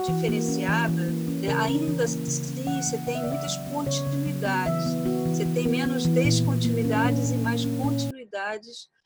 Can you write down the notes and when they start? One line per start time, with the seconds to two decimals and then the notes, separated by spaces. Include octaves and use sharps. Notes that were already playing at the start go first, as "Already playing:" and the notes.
Already playing: F#4
0.08 E3
0.29 A#3
0.48 C#4
0.68 E3
0.88 E3
1.08 A#3
1.28 C#4
1.48 C#3 A#4
1.68 C#4
1.88 E3
2.07 A#3
2.28 C#3
2.48 C#4
2.67 E3 F#5
2.87 A#3
3.07 C#3 F#5
3.15 E5
3.24 D5
3.27 C#3 E5
3.47 F#3
3.66 B3
3.86 C#3 C#5
4.06 C#3
4.26 F#3
4.46 B3
4.66 E3 E5
4.86 B3
5.05 B3 F#4
5.26 E3
5.45 E3
5.65 B3
5.85 B3
6.05 E3
6.25 A#2
6.45 A#2
6.65 A#3
6.84 C#4
6.96 C#4
7.04 A#2 D4
7.25 A#2
7.44 A#3
7.64 C#4
7.84 A#2 C#4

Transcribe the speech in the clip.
diferenciada, né, ainda assim você tem muitas continuidades. Você tem menos descontinuidades e mais continuidades